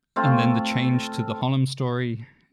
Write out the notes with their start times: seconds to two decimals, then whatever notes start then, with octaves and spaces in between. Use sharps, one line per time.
0.16 A3 C4 F4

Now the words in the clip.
And then the change to the Hollom story,